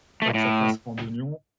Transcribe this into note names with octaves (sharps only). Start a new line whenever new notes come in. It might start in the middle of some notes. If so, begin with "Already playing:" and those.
A3
A#2
A2